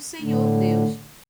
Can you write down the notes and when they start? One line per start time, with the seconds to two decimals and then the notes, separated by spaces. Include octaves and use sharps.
0.21 A2 D3